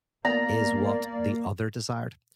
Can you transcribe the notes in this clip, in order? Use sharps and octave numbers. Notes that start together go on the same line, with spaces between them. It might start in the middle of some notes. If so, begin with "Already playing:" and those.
A#3 B3 D5 A#5